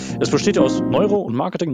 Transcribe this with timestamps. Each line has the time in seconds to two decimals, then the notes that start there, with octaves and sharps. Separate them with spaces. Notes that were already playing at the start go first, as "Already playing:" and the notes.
Already playing: C2
0.09 A#2 F3
0.25 C2
0.42 A#2 F3
0.59 A#1 C4 D#4
0.75 A#2 F#3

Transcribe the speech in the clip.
Es besteht ja aus Neuro und Marketing.